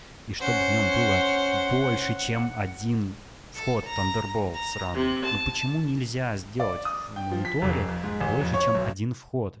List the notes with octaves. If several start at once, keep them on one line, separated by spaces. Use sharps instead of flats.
C#4 C5 F#5
A4
A#5
A#5
C3
A5
D5
D#6
G5
F3
B6
F1
F2
G#2
A1
F2
C#5
B1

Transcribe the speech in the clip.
и чтобы в нем было больше, чем один вход Thunderbolt сраный. Но почему нельзя сделать в мониторе больше, чем один вход?